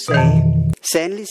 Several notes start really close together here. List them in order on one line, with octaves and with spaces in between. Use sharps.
B2 E3 D#3 F2